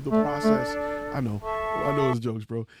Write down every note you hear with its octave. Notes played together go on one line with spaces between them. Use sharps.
A3 D4 A4 D5
A3
A4 E5 A5 C#6